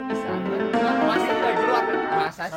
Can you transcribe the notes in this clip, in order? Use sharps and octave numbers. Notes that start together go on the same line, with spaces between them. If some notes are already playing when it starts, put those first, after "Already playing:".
Already playing: C4
A3
F#3
G3
A3
A#3
C4
D#4
F#4
A4
A#4
A4
G4
F#4
G4